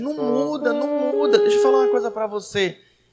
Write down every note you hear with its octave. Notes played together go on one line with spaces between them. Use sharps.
D3
D4
G#4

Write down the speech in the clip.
Não muda, não muda. Deixa eu falar uma coisa para você.